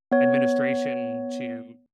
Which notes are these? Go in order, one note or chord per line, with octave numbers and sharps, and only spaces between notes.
B3 C#5